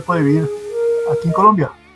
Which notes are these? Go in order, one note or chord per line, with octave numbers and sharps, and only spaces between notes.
G#4
A#4
D#5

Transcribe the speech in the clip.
puede vivir aquí en Colombia